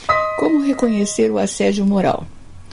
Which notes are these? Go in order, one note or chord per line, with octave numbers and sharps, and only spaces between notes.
D#5 C6 D#6 B6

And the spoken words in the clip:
Como reconhecer o assédio moral?